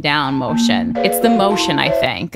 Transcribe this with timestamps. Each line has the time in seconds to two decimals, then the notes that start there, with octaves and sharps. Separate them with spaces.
0.24 A5
0.48 A#3
0.95 G#4 A#4 B4 C#5 D5 F5
1.21 F#4 A4 A#4 F5
1.50 E4 A5 C6
1.85 C5 C#5 E5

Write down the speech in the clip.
down motion. It's the motion, I think.